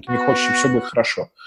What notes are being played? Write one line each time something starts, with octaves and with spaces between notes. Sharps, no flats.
B3 F#4
B3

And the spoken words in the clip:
ты не хочешь, и все будет хорошо.